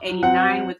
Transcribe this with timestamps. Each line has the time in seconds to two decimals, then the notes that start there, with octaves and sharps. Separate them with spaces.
0.08 F#3
0.23 C4 F#5